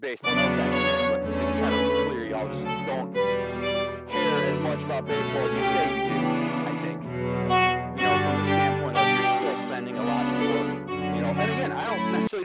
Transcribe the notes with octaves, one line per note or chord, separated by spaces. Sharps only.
E2 C#3 F#3 B3 D4 D5
C#5
E2 D3 A3 C#4
B4
D2 C#3 F#3
A4
E2 B2 G3 B4
D5
F#2 D3 F#3 A3 D4 B4
C#2 B2 A3 C#4 A4
G4
C#3 E3 B3 D4
E2 B2 F#3
F#4
G2 D3 G3 D4 F#4
G4
B2 G3 D4 G4
C#2 C#3 F#3 B3 D4
A4
F#2 D3 F#3 C#4 F#4
F#4
A2 F#3 A3 C#4 E4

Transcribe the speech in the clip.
baseball. No offense, Nick, but it's kind of clear y'all just don't care as much about baseball as you say you do. I think, you know, from the standpoint of you're still spending a lot for, you know, and again, I don't necessarily